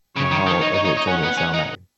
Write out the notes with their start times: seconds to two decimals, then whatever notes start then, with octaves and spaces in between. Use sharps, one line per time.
0.16 C#3 C#5
0.32 D#3
0.47 D#3
0.62 D#4
0.74 D#4
0.85 D#4
0.97 D#4
1.07 C#4 F#5
1.24 B3
1.38 C#4
1.54 D#4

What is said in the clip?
然后而且重点是要买